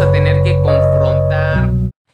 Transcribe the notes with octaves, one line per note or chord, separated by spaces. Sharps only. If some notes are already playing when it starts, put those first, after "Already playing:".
Already playing: G1 F#2 C#3 B4 C#5
C#5 D#5
C2 B2 F#3